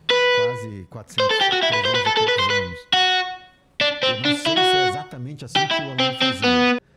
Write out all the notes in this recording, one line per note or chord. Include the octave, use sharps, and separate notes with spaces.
B4
C5
A4
G4
F#4
E4
B4
C5
B4
A4
A4
B4
C5
B4
F#4
D4
C4
D4
E4
F#4
G4
E4
C4
C4
B3